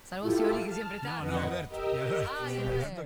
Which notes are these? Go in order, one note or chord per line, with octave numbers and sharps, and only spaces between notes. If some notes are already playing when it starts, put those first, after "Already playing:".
E4 F4 G4 A4
A5 F6
F2 B4 D#5 F#5
G4 A#4 D#5 E6
B2 G4 G5